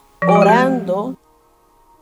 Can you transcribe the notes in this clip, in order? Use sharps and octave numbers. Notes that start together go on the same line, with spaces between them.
F3
F#4
G#3
G4
A3